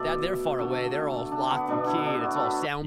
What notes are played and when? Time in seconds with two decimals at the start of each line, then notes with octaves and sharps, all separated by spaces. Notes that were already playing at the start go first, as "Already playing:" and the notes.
Already playing: B2 A3 D5 E5
0.59 D3 A3
1.31 D4
1.50 B3
1.68 B2 F#3 A3 D4
1.87 E4
2.04 D4
2.23 F#4
2.35 A4
2.41 B4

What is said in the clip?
That they're far away. They're all locked and keyed. And it's all sound.